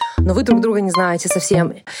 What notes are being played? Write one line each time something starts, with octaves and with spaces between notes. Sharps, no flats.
A#5
E2
A#3
C6
D5
E3